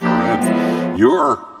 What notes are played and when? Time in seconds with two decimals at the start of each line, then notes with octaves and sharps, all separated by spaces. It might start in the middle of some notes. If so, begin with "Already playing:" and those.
Already playing: F3 A#3 D4 G4
0.39 A2 F3 G#3 B3